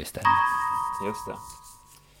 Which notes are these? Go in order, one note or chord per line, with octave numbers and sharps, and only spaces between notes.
A#5 B5 C#6 D#6 G#6 A#6